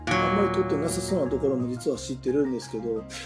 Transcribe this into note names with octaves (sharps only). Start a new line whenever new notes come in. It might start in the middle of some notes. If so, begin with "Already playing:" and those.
A#2 F#3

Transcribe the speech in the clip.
あんまり取ってなさそうなところも実は知ってるんですけど、